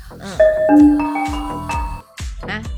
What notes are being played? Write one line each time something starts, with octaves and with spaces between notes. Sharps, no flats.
D#5
D4
A#5
G5
B5
A#5